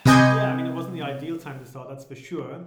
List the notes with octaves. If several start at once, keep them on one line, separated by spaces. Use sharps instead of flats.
C3 B4 D#5 G#5 G6